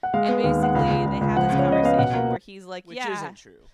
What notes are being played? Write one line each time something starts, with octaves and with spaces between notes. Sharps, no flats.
F#5
G#3 F5
B3
D#2 F5
G#3 F#5
C#2 F5
C#2
C#2
C#2
F3 F#5
C#3
C#5
C#3 D#5
B3 F5
B2 F#5
A#3